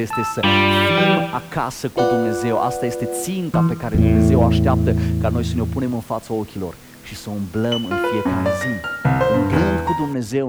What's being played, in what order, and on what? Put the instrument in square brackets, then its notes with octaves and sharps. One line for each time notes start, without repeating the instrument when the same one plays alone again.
[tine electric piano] A5 E6
[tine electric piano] G2 F4 [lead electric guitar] G3
[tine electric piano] E3 G5
[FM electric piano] F4 B4 D5 F#5
E3
[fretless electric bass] E2 A2
[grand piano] F#7
F4
B4
F#2
D5
A#6
F6
C2
C5
G2
E2
A#5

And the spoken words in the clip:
este să fim acasă cu Dumnezeu. Asta este ținta pe care Dumnezeu așteaptă ca noi să ne o punem în fața ochilor și să umblăm în fiecare zi. Umblând cu Dumnezeu